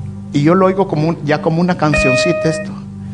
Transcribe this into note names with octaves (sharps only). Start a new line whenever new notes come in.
D#5